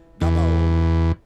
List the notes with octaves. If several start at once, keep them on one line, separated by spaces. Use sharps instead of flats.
E2